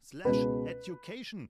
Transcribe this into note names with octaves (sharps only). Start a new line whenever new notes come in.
C#2 B2 G#3 B4